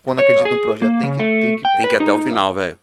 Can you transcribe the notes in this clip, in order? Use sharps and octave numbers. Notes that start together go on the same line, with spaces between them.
C#5
G#4
A#3
C#3
A3
G5
B4
D#4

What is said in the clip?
quando acredita Tá. no projeto tem que, tem que Tem que ir até o final, velho.